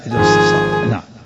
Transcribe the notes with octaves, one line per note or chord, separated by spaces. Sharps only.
G#1 G#2 F3 G#4